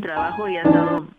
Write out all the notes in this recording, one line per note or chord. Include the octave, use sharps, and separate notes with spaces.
G#5
E3 D4 A5